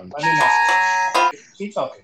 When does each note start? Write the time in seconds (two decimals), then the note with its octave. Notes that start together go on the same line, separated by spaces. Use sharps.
0.23 G#5 A#5
0.41 B2
0.68 F#3
1.14 B3 C4 F4